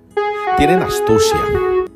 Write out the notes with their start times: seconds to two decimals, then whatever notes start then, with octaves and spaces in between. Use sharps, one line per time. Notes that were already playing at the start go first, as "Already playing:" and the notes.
0.17 G#4
0.47 F#4
0.78 G#4
1.09 A4
1.31 G#4
1.55 F#4